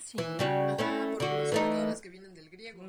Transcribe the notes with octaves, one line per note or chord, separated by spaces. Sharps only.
E3
C#3 G3 F#4
A3 C#4 E4
D3 F#4
E3 A3 D#4